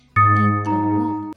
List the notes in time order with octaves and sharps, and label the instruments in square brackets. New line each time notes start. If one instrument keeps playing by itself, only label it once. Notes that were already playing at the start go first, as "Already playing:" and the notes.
[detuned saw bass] G#2 [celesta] D#6 A6 C#7
[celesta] D#4 A#5